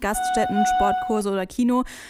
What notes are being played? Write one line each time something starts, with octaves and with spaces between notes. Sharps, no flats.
F#5
F#5